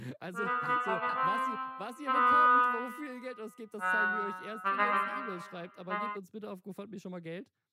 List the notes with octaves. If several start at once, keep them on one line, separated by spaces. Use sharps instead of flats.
A#3
B3
B3
A3
B3
C4
C4
B3
F#3
G3
G#3
G3
G#3